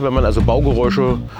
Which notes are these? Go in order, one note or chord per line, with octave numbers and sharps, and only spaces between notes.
D1
A#1 F2
C#3
G3
A#1 D3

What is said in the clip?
Wenn man also Baugeräusche